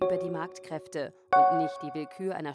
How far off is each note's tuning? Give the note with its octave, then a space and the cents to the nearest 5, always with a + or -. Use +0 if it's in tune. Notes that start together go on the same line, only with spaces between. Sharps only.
F#4 +5 C#5 +0
C#5 +0 F#5 +0 C#6 +0